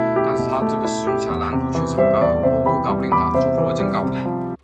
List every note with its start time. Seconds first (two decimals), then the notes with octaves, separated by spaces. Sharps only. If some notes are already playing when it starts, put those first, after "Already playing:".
Already playing: B2 A3 E4
0.16 G4
0.39 B2
0.62 A3
0.85 E4
1.07 G4
1.29 E2
1.53 C3
1.75 E3
1.98 G3 C5 E5
2.21 E2 D5
2.43 C3 C5 E5
2.66 E3 G5 B5
2.89 G3
3.12 E2 B5 D6
3.34 C3 C5 E5
3.58 E3
3.80 G3
4.03 C3
4.25 F3